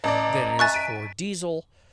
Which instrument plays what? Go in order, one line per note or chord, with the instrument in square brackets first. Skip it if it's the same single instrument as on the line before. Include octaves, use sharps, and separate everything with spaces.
[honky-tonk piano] A1 D5 [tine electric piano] D#5 A5 [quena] A#5
[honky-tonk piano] E5 G#5 [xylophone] C#6 F#6 A6
[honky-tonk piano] B6 D7 D#7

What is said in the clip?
than it is for diesel,